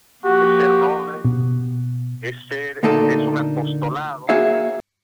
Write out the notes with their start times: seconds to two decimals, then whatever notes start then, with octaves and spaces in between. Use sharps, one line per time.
0.24 F3 A#3 F#4 G4
1.25 B2
2.83 D2 A#2 A#3 D#4 A4 D5
4.29 A#3 F#4 G#4 C#5 E5 F5